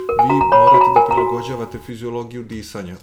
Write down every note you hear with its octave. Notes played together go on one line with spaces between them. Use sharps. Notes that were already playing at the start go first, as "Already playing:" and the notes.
Already playing: F#4
A#4
G#5
F#4 A#5
A#5
C#5 B5
B5
F#4
A#5
A#4 G#5
A#5
F#4